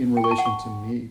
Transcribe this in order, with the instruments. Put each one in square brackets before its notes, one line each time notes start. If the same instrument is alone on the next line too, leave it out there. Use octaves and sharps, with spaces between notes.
[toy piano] G5
C#6
A5
F#5
C#6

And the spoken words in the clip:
in relation to me